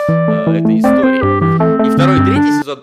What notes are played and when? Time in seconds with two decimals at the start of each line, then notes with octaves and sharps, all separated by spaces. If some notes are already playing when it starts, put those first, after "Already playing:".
Already playing: D5
0.09 E3
0.28 A3
0.47 E3
0.65 A3
0.84 C4 D5
1.03 C4 C5
1.22 G2 G4
1.41 E3 G4
1.59 A3 C4
1.79 A3
1.97 D3 C4
2.17 G2
2.36 D3 D4